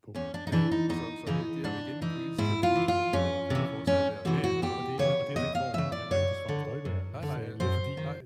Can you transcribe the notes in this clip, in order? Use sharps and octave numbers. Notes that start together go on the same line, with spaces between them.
E2 C#4
D4
D#4
C#3 E3 D4
D#4
E2 D#4
C#3 E3 D#4
G#2 D4
E3 D#4
G#2 E4
F4
E3
F4
F2 C#4
C3 E3
F2 C#4
C3 E3 F#4
F#4
E2 G4
C#3 E3 C#5
E2 D#5
F5
C#3 E3 E5
D5
F#2 C#5
D3
F#2
D3
F#2 C5
D#3